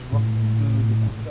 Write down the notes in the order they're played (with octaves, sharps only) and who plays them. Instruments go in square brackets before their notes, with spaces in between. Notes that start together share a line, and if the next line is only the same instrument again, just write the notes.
[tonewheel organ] A2